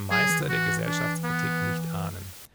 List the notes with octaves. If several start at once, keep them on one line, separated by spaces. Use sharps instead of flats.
F#3 G#4
E3
D3
E3 F#4
D4
B3